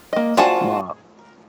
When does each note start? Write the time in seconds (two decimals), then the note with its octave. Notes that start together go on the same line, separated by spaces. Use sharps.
0.13 A#3 D#5
0.37 F4 F#4 C5 D5 G#5 A5